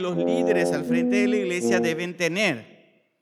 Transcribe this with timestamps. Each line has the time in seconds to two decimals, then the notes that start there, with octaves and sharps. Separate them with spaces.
0.15 F2
0.88 B3
1.61 A#2